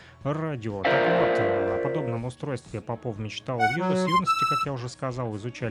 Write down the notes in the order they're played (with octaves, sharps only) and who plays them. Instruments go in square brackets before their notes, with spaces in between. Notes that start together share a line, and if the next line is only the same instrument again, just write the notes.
[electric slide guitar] F4 A#4 C5 D5 E5 F5
[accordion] F#5
F#3
C6
E6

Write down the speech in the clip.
радио. Так вот, э, о подобном устройстве Попов мечтал с юности, как я уже сказал, изучая